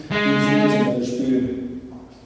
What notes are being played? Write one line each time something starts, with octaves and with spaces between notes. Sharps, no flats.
G#3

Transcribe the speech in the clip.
dem Sinne zum Beispiel,